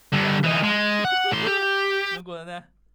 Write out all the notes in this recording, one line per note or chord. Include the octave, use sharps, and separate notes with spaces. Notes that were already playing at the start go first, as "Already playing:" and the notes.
G2 D3
E3 D#4
G#3
F#5
A2 C6
G4